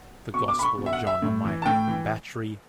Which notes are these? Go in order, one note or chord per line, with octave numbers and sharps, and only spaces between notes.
B2 C#6
D6
B5
C#6
B2
E5
F#5
E5
A2
E3
A5
A2 G5
E3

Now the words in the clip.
the Gospel of John on my battery